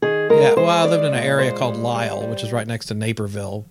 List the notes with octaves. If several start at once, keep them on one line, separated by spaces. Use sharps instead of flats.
D#3 G#4
G#3 A#4
G#3 C5
G#3 D5
A#2
G#3 C5
G3
G3
G3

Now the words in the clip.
Yeah, well, I lived in an area called Lisle, which is right next to Naperville,